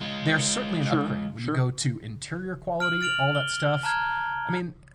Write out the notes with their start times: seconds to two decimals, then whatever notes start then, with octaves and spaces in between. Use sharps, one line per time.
0.01 G#3 F4
2.80 F6 D7 F#7
3.01 F6 A6 D7 F7 F#7
3.35 G7
3.83 A5 A#5 F6 F#6 G#6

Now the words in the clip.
They're certainly an Sure, upgrade when sure. you go to interior quality, all that stuff. I mean,